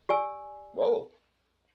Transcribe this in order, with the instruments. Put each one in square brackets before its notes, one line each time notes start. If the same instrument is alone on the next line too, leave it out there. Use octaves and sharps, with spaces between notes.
[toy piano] G4 D5 G#5 E6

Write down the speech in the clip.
Whoa.